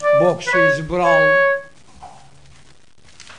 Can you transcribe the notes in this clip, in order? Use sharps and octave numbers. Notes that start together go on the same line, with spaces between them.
D5
B4
C#5
C#5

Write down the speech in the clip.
Бог се избрал.